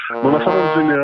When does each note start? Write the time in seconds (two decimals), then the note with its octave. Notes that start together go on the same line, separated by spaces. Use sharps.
0.10 A#2
0.46 D#3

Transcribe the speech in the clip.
Но на самом деле